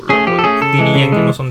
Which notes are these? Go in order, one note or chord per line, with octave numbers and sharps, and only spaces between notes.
A3 C#4 G#4
F3 G4
A4
A3 C#4 G#4
C#3 A4
E3 G#3
C#3
E3 G#3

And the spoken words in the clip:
luego dirían que no son